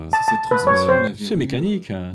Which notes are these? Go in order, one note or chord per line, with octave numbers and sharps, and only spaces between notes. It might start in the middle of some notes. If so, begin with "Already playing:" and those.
A5
A5
B4
C#5
C5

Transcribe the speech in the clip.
C'est cette transmission de la C'est mécanique, hein.